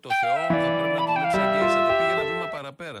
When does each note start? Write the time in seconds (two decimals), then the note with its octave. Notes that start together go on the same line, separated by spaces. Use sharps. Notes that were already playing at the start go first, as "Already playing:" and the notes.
0.10 G5
0.23 F5
0.36 E5
0.50 E3 D5 E5
0.98 B5
1.07 A5
1.16 G5
1.24 F5
1.33 G3 E5
1.61 F4
1.89 G4
2.17 A4